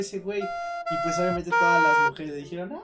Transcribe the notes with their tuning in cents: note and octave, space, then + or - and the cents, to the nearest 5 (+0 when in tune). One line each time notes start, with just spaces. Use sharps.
F5 -20
F5 -45
A#4 +10